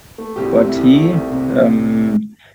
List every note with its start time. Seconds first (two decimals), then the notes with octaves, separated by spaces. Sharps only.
0.18 A3
0.36 C2 G4
0.44 E4
0.56 C3
0.69 E4
0.75 C2
0.93 A3
1.12 C2
1.31 C3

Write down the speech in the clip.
but he um,